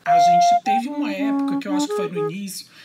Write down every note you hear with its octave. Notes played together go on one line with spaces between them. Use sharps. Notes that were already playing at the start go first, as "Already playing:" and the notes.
F5
G5
D4
C#4
D4
G#4
G#4